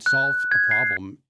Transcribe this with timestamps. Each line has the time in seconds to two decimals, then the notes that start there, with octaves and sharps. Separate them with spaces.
0.06 F#6
0.51 G#6
0.71 C7